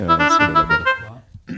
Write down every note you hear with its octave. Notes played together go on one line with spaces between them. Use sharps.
E4
D4
E4
D4
E4
A#4
C5